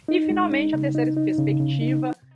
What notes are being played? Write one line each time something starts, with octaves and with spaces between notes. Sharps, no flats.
D#4
G#3
D#4
C#3
D#4
D#4
C#3
C#3
D#4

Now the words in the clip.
E finalmente a terceira perspectiva